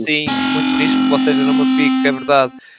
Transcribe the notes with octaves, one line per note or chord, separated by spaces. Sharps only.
C4 G#5